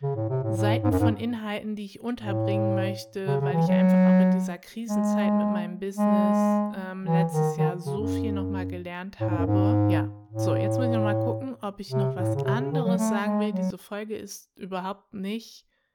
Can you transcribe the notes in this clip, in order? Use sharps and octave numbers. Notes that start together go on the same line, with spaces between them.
C#3
A2
C3
A2
A2
G#2
F#2
G#2
A2
C#3
C#3
E3
F#3
G#3
G#3
E3
D#3
D#3
C#3
F#2
A2
G#2
F#2
G#2
A2
C3
A2
C#3
C3
C#3
D#3
F#3
A3
G#3
F#3